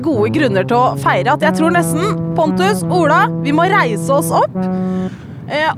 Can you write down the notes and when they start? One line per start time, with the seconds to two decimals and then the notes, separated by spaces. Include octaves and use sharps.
0.13 A2
0.35 C3
0.70 C#3
1.05 C#3
1.41 F#3
1.75 E3
2.45 F#3
2.81 E3
4.54 F#3